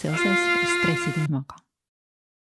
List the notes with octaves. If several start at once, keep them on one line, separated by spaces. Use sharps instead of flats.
F4 F5